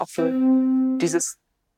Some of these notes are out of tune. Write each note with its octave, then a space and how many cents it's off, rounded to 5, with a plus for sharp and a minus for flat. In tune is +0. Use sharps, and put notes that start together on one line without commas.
C4 -10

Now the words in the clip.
auch für dieses